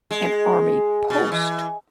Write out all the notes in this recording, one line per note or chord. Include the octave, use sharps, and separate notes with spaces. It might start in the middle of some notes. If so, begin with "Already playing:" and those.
G#3
B2
E3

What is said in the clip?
an army post